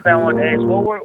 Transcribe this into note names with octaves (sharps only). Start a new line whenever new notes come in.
A#2 F4
G3
A#4
A#3 G4
G3 F4 A#4
A#2